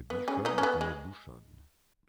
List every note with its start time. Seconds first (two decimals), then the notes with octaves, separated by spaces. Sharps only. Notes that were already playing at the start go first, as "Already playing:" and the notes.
0.10 B3
0.28 G#3 C#4
0.45 B3 D#4
0.58 C#4
0.63 B3
0.81 G#3